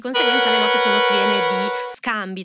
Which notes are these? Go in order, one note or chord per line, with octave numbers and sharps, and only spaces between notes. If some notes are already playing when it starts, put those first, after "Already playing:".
A#4 B4 C#5 F#5